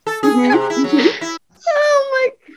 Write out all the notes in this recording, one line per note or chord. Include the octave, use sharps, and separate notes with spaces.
A4
G#4
C3
E4
F#3
E4